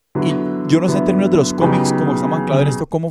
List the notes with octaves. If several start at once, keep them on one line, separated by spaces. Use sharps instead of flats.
D3 F#3 B3 E4
D3 F#3 B3 E4
C#3 F#3 B3 D#4 G4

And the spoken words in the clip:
y yo no sé en términos de los cómics, como estamos anclados en esto, cómo